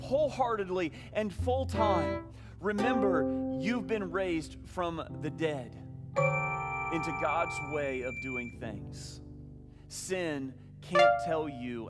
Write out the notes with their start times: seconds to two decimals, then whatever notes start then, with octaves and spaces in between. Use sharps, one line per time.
1.39 F2 C4
1.74 G3 E4
2.78 C4 G4
6.16 D3 A#3 G4 A4 C5 C#5 D7
10.95 D5 F5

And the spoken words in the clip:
wholeheartedly and full time. Remember, you've been raised from the dead into God's way of doing things. Sin can't tell you